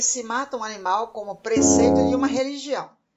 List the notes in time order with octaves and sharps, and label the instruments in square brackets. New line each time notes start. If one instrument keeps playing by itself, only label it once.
[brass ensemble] F2 G#2 [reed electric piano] C#4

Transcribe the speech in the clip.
se mata um animal como preceito de uma religião,